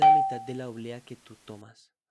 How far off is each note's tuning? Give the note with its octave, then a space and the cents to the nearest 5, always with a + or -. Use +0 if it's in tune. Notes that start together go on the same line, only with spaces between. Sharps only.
G5 -15